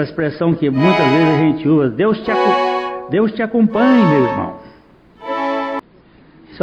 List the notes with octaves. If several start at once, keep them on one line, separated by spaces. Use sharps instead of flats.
E4 G#4 D#5 F#5
B3 F#4 C#5 G#5
D#4 A4 C#5
C#4 E4 A4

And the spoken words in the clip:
expressão que muitas vezes a gente usa, Deus te, Deus te acompanhe, meu irmão. Isso